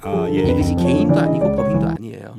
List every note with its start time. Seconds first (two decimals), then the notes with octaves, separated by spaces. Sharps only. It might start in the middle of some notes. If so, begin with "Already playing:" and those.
0.03 A4
0.12 F3 G#4
0.24 A4
0.28 D3
0.36 A#4
0.44 F2 B4
0.61 F2
0.77 F3
0.85 C#5
0.93 D3
1.09 E3 D5
1.26 C#3 D#5
1.41 C#2 D5
1.58 C#2 C#5
1.74 E3